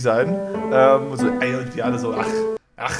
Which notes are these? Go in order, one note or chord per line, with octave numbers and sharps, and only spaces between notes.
G3
A3
B3
B3
A3